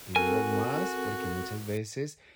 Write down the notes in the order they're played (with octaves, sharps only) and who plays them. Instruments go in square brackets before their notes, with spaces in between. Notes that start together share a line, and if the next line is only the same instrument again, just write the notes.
[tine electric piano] C4 A4 A#4 [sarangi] F#4 [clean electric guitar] G#5